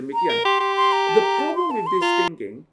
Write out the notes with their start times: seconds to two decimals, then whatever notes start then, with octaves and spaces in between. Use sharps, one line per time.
0.14 A#5
0.29 A#4
0.45 G4 C6
0.60 G4
0.77 C6
0.92 A#5
1.08 A5
1.24 A#5
1.39 A5
1.55 C6
1.71 A5
1.87 C6
2.02 F4 A#5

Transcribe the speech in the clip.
demikian. The problem with this thinking